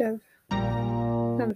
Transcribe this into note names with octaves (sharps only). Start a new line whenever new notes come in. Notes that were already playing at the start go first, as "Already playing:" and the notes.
A#1 A#2 G3 A#5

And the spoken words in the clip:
have done